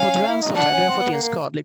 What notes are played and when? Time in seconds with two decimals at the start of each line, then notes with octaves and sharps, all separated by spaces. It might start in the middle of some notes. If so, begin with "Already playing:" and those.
Already playing: C#4 F5
0.28 E4
0.42 D#4
0.55 D4 F#5
0.72 C#4
0.89 C4
1.00 B3
1.11 A#3
1.22 A#3